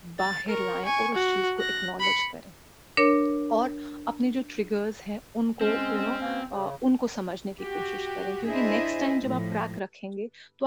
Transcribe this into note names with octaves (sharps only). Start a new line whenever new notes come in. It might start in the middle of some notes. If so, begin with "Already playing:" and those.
A6
A#4 C#6
G#5 C#6
F#4
F#6 A#6
B5 C#7
D4 A#4 C#5
G#3 C4 C#4
B2 A#3 C#4
C#3
F#4 G4
D4 E4 G#4 C5 D#5 E5
A2 F3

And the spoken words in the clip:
باہر لائیں اور اس چیز کو اکنالج کریں۔ اور اپنے جو ٹریگرز ہیں، ان کو یو نو ان کو سمجھنے کی کوشش کریں۔ کیونکہ نیکسٹ ٹائم جب آپ ٹریک رکھیں گے تو